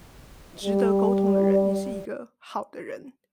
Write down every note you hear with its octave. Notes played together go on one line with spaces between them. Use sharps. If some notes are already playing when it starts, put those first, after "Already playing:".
G3